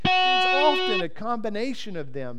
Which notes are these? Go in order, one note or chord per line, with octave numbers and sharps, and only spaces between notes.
F#4 F#5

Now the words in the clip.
it's often a combination of them.